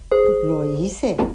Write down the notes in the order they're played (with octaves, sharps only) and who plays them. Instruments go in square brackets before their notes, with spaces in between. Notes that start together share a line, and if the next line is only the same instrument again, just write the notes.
[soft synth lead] G#4 [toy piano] C5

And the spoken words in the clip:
lo hice.